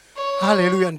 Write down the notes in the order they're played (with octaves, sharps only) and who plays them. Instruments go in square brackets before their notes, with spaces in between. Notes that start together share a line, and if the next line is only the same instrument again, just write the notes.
[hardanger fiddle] C#5